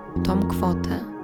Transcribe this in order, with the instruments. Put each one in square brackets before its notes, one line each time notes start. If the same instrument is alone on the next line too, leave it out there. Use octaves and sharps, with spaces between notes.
[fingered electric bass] F2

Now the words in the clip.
tą kwotę.